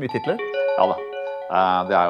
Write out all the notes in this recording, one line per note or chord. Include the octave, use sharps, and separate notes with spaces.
A5
F#5
G#4
C#5
A5
F#5
G#4
C#5
A5
F#5
G#4
C#5
A5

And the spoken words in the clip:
mye titler. Ja da. Eh, Det er